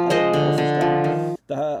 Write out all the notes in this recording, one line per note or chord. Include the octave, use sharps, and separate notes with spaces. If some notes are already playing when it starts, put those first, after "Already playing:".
Already playing: F3 F5
G#3 C5 D#5
D3
D3
F3
D#3